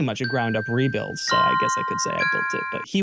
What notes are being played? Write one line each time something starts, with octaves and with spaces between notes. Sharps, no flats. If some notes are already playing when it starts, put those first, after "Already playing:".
G6
C6 F6 A#6
F6 G#6 D7